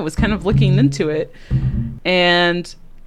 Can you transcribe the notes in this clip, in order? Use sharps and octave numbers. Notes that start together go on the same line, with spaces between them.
D3
C#3
C3
B2
A#2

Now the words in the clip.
was kind of looking into it, and